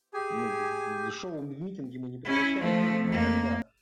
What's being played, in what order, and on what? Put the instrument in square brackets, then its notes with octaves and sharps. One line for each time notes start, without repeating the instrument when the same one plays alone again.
[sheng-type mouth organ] G4 G#4 G#5
[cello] C#4 E4
F3 A3
F2 A#3